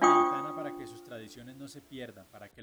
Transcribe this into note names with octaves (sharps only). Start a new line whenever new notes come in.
D4 F4 C5 G5 C#6 D#6